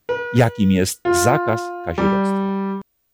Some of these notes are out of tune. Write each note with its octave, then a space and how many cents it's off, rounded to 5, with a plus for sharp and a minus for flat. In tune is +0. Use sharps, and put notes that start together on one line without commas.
B4 -45
F4 +10
G3 -5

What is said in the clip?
jakim jest zakaz kazirodztwa.